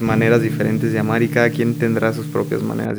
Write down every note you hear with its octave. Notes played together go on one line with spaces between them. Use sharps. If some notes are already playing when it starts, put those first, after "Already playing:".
B2 D3 D#3 A3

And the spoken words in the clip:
maneras diferentes de amar y cada quien tendrá sus propias maneras